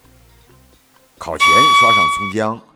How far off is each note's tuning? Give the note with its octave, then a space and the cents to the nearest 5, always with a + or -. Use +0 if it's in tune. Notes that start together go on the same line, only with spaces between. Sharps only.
C#6 +40